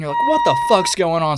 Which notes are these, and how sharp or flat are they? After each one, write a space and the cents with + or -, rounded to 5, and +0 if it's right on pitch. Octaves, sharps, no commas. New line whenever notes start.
A#5 +30